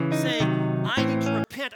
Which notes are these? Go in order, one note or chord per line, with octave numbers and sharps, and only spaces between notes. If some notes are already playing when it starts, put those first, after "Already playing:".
Already playing: C#3 E3
D#4
C3 D#3 F#3
A2 E3 C4
C#4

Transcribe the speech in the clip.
Say, I need to repent.